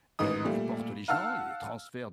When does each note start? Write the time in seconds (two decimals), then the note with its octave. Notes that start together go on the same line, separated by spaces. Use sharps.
0.19 A1 G#2 D#3 D#4 D#6
0.45 A#2 G3 A3
1.08 F5 F#5 A5 E6 F6